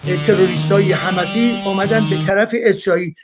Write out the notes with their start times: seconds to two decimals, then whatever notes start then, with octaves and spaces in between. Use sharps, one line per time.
0.04 D3
0.32 A#3 D#5
0.56 D#3
0.89 G3
1.85 D#3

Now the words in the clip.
تروریست های حمسی آمدن به طرف اسرائیل.